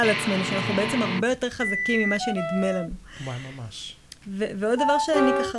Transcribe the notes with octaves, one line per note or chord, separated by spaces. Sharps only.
A#2 D3
B6
F#5
E5
A5
C#4 G4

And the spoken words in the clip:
על עצמנו, שאנחנו בדיוק. בעצם הרבה יותר חזקים ממה שנדמה לנו. וואי, ממש. ו- ועוד דבר שאני ככה